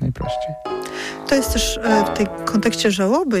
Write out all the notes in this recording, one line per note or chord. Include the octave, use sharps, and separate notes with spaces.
D#5 F#5 B5
G#1 F#4 G#4 C6 D#6
A4 E5
E2 C#4 A5
E3